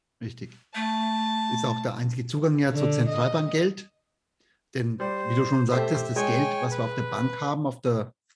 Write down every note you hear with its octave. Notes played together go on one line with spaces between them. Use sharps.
A3 A5
D3
D#5
G3 C5
A3 G4 C5 E5
G#3 C#5 G5 G#5
B4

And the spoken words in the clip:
richtig. Ist auch der einzige Zugang ja zu Zentralbankgeld. Denn wie du schon sagtest, das Geld, was wir auf der Bank haben, auf der